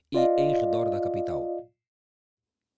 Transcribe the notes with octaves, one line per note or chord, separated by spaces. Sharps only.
F4 D5 D#5 F5